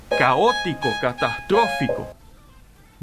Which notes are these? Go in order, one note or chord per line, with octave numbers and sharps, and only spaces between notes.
C5 D#5 G#5
G#5
G#5
G#5
C#5 F5 G#5
C5 D#5